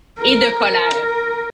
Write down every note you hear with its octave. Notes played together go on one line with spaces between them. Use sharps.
A#4
A#4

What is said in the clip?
et de colère,